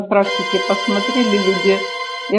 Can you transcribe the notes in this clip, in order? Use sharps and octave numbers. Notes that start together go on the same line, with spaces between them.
A#4 B4 F5 C6 G6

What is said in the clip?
практике посмотрели люди. Я